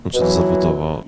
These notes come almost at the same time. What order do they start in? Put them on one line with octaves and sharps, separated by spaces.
B2 F#3 E3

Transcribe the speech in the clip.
Znaczy to zawodowo.